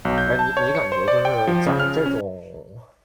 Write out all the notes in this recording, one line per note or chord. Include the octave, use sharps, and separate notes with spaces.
B1
G6
A5
C#5
C#7
C5
D5
G5
F3
C#3
F6
C#4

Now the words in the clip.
哎，你你感觉就是在这种，